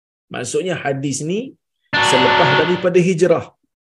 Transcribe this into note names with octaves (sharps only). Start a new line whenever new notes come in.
F#3 D4